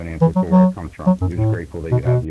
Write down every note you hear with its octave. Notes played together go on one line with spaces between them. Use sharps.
E3
F#3
F#3
F#3
F#2
A2
B2
B2